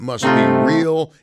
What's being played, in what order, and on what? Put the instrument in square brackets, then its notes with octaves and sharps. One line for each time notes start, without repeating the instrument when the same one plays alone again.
[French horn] C3 [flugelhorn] A3 [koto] C4 D#4 F4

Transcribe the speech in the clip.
must be real